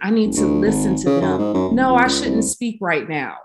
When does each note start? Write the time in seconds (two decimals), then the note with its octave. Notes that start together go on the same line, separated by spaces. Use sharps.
0.24 F#1
0.37 D2
0.65 G#1
1.06 C#3
1.21 F#2
1.38 G#2
1.54 F#2
1.69 D#1
1.89 F2
2.05 C#2
2.25 C2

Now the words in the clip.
I need to listen to them. No i shouldn't speak right now.